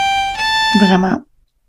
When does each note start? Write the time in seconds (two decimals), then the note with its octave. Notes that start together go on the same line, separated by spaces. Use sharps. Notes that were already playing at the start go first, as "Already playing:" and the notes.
Already playing: G5
0.37 A5